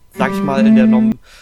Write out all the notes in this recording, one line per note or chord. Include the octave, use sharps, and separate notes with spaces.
G3
A3